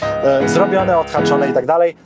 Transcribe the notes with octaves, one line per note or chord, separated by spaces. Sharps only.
C#2 D#5
C#3 E3 G#3 B3
C#2
C#3 E3 G#3 B3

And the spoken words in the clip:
e, zrobione, odhaczone i tak dalej.